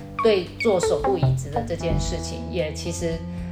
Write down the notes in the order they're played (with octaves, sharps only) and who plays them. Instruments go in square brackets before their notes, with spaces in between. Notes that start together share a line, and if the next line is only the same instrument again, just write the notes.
[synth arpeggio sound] C#6
C#7
A4
C4
C3
A#3
G1